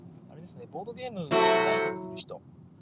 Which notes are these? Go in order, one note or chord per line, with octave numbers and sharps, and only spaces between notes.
C3 F#3 A3 E4 F#4